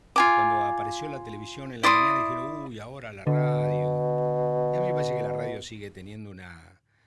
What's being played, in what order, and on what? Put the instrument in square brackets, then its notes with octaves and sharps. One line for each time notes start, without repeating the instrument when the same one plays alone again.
[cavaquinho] F4 G#5 D6
E4 D5 C6 D#6
[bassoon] B2 [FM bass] D3